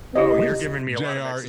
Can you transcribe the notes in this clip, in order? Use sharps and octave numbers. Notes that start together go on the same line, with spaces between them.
E4 G4 C5 D#5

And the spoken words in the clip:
oh, Wait you're sec- giving me a lot of Jr.